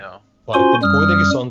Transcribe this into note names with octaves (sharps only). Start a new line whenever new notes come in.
C#4 F4 F#4 C5 G#5 C6
F#2 G3 D#6 F6